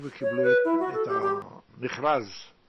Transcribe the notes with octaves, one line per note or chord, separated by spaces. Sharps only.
C#5
B4
E4
F#4
A4
G4
G4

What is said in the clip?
וקיבלו את, את המכרז